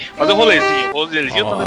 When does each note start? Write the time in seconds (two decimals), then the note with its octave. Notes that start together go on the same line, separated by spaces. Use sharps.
0.19 D#4
0.58 G4